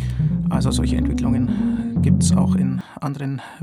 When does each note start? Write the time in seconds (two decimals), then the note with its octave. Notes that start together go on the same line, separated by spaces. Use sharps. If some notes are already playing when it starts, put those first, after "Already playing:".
Already playing: B1 B2
0.19 D#3
0.31 F3
0.54 C#2 B2 G#3
0.71 B3
0.89 B3
1.02 C#4
1.12 B3
1.25 A#1 G#2 A#3
1.37 B3
1.48 G#3
1.60 A#3
1.78 A#3
1.95 F#1 F2 C#3 F3
2.08 F#3
2.20 F3
2.31 F#3